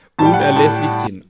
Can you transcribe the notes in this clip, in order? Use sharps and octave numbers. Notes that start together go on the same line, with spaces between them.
A2 G3 G5 A5
F#5
G5
A2 G3 A5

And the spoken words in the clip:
unerlässlich sind.